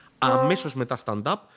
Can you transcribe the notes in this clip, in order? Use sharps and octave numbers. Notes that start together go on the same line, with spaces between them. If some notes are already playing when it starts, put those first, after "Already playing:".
C4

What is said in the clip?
αμέσως μετά stand-up